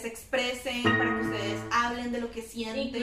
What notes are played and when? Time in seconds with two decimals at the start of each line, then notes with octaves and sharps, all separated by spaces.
0.84 A2 D#6 A#6 F7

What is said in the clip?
se expresen, para que ustedes hablen de lo que sienten.